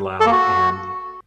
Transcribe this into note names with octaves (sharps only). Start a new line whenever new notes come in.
A4
A#3
F#4